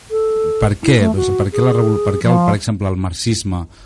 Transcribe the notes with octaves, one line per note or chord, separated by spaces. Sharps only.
A4
E4
A3
F#4
G#4
F3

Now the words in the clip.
per què? Per què, la, per, què el, per exemple el marxisme